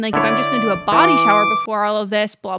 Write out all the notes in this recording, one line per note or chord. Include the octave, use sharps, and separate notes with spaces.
D3 E4 C#5 D5
E3 D6